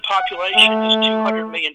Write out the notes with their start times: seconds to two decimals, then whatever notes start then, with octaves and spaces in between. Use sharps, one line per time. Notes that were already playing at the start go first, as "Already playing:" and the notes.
0.16 F#5
0.55 A3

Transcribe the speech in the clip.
population is 200 million